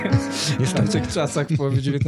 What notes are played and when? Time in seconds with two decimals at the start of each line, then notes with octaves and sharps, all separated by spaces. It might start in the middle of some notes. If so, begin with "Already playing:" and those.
Already playing: G#2 E3 B3
0.10 C#4
0.66 F#3
0.77 G#3
0.87 A3
0.96 B3
1.19 B3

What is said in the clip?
Tak. w tamtych czasach, w połowie